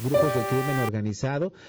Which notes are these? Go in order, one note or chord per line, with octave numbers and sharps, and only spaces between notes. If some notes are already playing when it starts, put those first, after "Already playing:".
G4 D5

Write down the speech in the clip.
grupos del crimen organizado